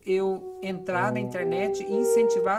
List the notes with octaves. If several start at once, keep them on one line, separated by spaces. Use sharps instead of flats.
F#4
B2
G4
A#4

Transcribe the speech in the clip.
eu entrar na internet e incentivar